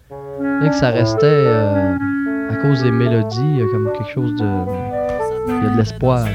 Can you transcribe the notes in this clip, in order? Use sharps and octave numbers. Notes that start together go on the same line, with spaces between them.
C#3
C#4
D4
A2
A4
D4
C#4
C#4
A3
C#4
G4
A3
F#4
F#4
D4
D4
B3
B3
D5
A4
B3